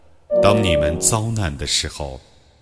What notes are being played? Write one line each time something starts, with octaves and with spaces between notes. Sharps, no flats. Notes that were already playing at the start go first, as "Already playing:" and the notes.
A2 F#3 A#3 D5
F#2 D#3 G#3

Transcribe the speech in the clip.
当你们遭难的时候，